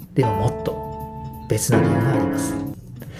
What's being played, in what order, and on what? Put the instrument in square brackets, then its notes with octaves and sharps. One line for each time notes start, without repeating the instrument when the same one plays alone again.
[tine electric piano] D2 A5 [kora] A3
[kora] A#2 [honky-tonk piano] C#3 E3 A3 [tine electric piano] C4
[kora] G#2 [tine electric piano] C#4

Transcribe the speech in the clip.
でももっと別の理由があります。